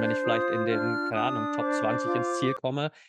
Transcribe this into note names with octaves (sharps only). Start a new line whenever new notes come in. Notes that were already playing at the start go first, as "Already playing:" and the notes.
Already playing: D4 C5
F4 D#6
D4 F6
D4 D#6
C5 D6
F4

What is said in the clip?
wenn ich vielleicht in den, keine Ahnung, Top 20 ins Ziel komme,